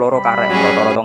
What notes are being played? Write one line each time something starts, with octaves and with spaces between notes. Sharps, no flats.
G3 B5
F#3 C#4 G#4